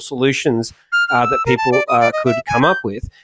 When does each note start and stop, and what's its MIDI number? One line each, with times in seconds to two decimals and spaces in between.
0.92 1.07 89
1.08 1.19 89
1.22 1.46 88
1.46 1.57 70
1.57 1.70 81
1.72 1.83 74
1.88 1.97 87
2.01 2.11 74
2.13 2.23 75
2.25 2.40 76
2.47 2.62 80
2.62 2.78 91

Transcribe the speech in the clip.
solutions uh, that people uh, could come up with.